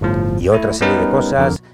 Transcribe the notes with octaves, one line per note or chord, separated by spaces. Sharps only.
G1 A2 F3
A3 E4
G3 B3 C#4 D#4 A#4 B4
F2 D3 A#4